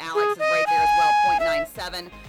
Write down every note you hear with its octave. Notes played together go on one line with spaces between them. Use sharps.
G#4
D#5
G#5
E5